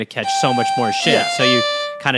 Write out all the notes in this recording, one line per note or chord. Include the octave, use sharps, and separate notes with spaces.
G5
F5
D5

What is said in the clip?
to catch so much more shit. Yeah. So you kind